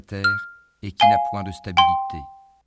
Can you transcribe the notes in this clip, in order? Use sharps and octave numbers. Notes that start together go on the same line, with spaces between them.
F6
F5 G#5 G7
G5 C6